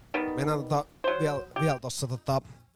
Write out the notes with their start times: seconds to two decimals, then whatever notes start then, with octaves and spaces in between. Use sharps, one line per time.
0.14 D#3 G3 B3
1.04 F#3 C5
1.56 G4